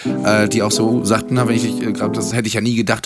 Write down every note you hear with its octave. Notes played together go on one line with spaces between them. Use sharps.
C3 D#3 G3
G#3 B3 E4
B2 G#3 B3 D4
A2 F3 G#3 C4 E4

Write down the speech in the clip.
äh, die auch so sagten, na, wenn ich äh, das hätte ich ja nie gedacht,